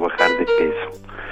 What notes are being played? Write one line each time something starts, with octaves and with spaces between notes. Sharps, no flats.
B4
A#4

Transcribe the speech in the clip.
bajar de peso.